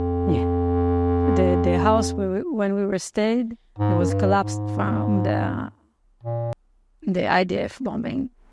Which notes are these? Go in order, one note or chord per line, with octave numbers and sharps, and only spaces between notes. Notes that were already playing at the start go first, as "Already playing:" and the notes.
Already playing: F2
G#2
F#2
G2
G#2
A#2